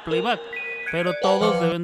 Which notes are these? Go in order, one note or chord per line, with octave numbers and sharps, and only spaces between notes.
A#4
B6 D#7
F#6 G#6 C#7 D7
D5
B4 C5 F#5 G5 A5
F3 B4 C5 F5 D6 C#7